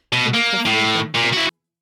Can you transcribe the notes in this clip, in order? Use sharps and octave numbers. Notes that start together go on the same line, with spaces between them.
B2
A#3
A2
A#2
E4 F#4